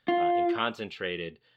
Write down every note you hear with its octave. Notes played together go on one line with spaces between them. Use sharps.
F4